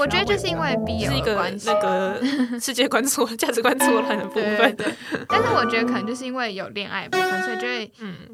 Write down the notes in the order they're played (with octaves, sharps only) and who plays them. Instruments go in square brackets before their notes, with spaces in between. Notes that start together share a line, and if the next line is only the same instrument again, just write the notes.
[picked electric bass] D#2
A#1
E3
A3
F2
C2
[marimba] D#5 G#5 D#6
[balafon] C4 E4 C#5 A5 B5
[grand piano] G#1 C4 [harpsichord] F#3 A#3 D4 [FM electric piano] D6
[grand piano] B2 E5 F#6
[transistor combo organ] B3
[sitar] F#4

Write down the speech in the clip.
我觉得就是因为是一个那个世界观错、价值观错乱的部分。对对，但是我觉得可能就是因为有恋爱的部分，所以就会嗯，